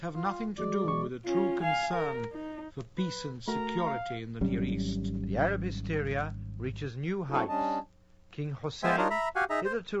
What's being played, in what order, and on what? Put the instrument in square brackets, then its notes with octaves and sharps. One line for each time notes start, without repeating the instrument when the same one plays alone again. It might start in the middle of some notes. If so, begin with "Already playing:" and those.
[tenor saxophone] F4
[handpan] F#3 G#3 F#4 [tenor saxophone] D5
[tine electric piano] E3 C#6
[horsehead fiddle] C#4 F4
F5 G#5
A#4
D#4
[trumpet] B4
[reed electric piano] A3 F#4 [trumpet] A#4 [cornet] A#5
[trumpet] F5
[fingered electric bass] G#1 F#3 G3 C#4
[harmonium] F#3 C4 D4 E4 F#4 A4
G3 C#4 D4 D#5 A5
[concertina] G#3 B3 C5 E5 G5 G#5
D4 D#4 F4 A#4 C#5
E5 A#5 B5
F#4 G4 F5 F#5 G#5
D#4 G#4 E5 A#5
C5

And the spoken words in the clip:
have nothing to do with a true concern for peace and security in the Near East. The Arab hysteria reaches new heights. King Hussein, hitherto